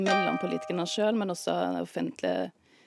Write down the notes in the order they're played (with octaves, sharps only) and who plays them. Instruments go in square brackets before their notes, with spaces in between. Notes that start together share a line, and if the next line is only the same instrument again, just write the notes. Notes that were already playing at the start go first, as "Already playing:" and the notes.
[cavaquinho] D#5 G5 D6